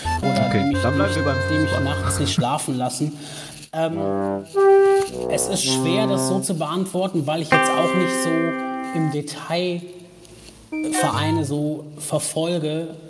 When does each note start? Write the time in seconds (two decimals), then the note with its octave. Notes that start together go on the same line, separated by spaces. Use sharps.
0.05 E2 A5
0.23 G3 F5
0.73 F#2 C5
3.93 G2
4.56 G4
5.10 B1
5.64 C3
7.52 C4 G4
10.72 D#4 D7
10.94 F#4 C5
11.13 G#2 A#4 A6